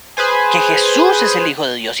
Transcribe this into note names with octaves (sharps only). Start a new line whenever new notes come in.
G#4 B4 C5 G#5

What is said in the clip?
que Jesús es el Hijo de Dios.